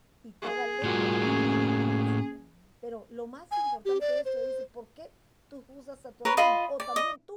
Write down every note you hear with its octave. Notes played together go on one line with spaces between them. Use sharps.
G#4
A2 G3 F4 F#4 A#4 C6
A#3 C#4
G#5
G4
D5
C5
A#4 B4 C#5
F4 D#5 B5 C6
D5
D#5